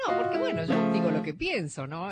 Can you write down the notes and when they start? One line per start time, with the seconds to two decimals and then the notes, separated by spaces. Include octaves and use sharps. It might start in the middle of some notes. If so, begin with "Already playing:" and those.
0.08 F4 F#4 D#5 F5
0.33 G#3 E4
0.68 C#3 F3 A3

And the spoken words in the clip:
No, porque bueno, yo digo lo que pienso, ¿no?